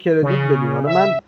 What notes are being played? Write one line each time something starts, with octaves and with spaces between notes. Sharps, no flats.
C#3
E5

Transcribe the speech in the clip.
کردیت بدیم. حالا من